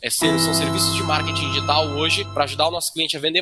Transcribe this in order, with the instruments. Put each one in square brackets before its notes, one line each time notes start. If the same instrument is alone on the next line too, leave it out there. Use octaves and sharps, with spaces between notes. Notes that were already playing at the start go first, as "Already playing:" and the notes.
[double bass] G1 [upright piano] C2 E3 A#6 [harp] E4 [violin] C6 E6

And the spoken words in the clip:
É ser, são serviços de marketing digital hoje para ajudar o nosso cliente a vender